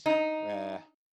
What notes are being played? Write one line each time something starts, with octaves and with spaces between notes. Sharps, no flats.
D#4